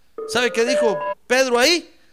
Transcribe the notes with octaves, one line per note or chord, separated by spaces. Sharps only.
A4
C5
D5
B5
B5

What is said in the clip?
¿Sabe qué dijo Pedro ahí?